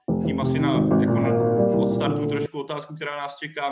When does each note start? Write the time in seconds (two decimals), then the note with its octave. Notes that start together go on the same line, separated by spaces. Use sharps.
0.08 F1
0.25 F1
0.42 C3
0.58 D#3
0.74 G#1
0.91 G#1
1.08 A#2
1.24 A#3
1.40 A#3
1.57 G3
1.73 C2
1.90 A#2
2.06 D3
2.23 A3